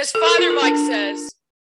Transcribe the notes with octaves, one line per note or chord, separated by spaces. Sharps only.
A4
A#4
F4
A#4
D4